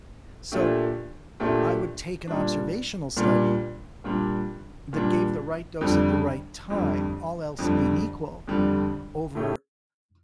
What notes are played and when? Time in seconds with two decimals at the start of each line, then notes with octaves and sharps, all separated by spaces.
0.52 A#2 A3 D4 G4
1.40 A#2 A3 D4 G4
2.27 A#2 G3 D4
3.16 A#2 G3 D4
4.04 A#2 G3 D4
4.93 A#2 G3 D4
5.81 F2 D3 G3
6.70 F2 D3 G3
7.59 F2 D3 G3
8.48 F2 D3 G3
9.35 A2 A3 D#4 G4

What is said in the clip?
So, I would take an observational study that gave the right dose at the right time, all else being equal, over